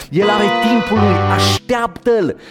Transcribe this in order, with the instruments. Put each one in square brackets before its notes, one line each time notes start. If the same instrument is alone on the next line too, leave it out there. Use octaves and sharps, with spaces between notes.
[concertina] A#3 F4 D#6 [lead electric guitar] B4
[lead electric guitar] G2 [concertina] F#4 G4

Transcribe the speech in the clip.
El are timpul lui, așteaptă-l.